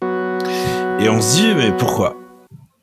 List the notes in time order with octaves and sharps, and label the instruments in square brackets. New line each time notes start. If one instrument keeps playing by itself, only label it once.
[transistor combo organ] F#3 B3 F#4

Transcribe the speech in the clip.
Et on se dit mais pourquoi?